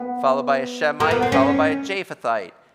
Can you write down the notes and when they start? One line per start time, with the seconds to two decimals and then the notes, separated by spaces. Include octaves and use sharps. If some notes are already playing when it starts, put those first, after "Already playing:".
Already playing: B3
1.00 A#3
1.11 B3
1.22 C4
1.32 C#4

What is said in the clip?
followed by a Shemite, followed by a Japhethite.